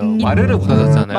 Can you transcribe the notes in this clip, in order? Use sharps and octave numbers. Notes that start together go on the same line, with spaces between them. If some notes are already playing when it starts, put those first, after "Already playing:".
E2 G2
F#3
F#3
A2 D3
D3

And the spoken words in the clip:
음. 와르르 묻어졌잖아요.